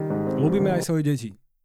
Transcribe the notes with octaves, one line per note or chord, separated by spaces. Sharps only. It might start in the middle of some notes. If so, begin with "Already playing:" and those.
Already playing: D#3 G3
G#2
C4
G3
D#3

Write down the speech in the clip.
Ľúbime aj svoje deti.